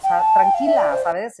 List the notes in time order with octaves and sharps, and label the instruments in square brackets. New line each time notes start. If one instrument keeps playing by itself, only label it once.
[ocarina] G5
A5
G5
F5
E5
D5
C5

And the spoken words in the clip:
sea, tranquila, ¿sabes?